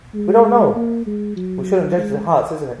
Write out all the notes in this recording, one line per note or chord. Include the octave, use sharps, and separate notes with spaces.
G#3
A#3
G#3
F#3
G#3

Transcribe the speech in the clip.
We don't know. We shouldn't judge the hearts, isn't it?